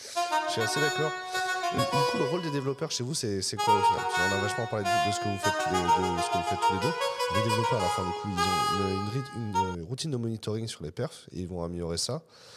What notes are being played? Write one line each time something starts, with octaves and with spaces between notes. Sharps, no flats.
F4
D#4
F#4
F#4
F#4
F#4
F4
C#5
B4
G#4
A#4
A#4
F#4
F#4
F4
D#4
F#4
G#4
A#4
G#4
F4
F4
G#4
A#4
B4
C#5
B4
C#5
B4
A#4
G#4
G#4
A#4